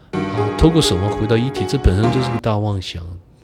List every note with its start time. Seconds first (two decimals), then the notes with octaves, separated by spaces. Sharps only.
0.13 G2 D#3 G3 F#4
0.37 G#4
0.61 G#4
0.84 G#4
1.08 G#4
1.56 F#4
2.03 E2 C3 D#3 G#3 C4 F4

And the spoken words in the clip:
啊，透过什么回到一体？这本身都是个大妄想。